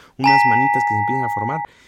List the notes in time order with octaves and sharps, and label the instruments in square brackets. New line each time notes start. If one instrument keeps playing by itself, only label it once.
[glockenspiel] G#5 A#5 B6